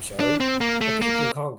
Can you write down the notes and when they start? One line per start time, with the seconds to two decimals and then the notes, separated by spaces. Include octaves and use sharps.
0.20 D4
0.40 C4
0.61 A#3
0.81 A3
1.02 A#3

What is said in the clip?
show, the people who can't